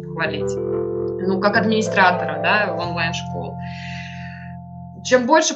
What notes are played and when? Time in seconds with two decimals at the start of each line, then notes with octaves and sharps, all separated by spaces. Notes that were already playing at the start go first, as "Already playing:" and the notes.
Already playing: D2 D3 F3 F4 A4
0.24 E2 B2 G3 G4 B4
0.40 G4 B4
0.57 F4 A4
0.73 F4 A4
1.53 A2 F3 A4 C5
1.70 B4 D5
1.86 C5 E5
2.02 E5 G5
2.18 E5 G5
2.34 D5 F5
2.50 E5 G5
2.82 F2 C3 F3 F5 A5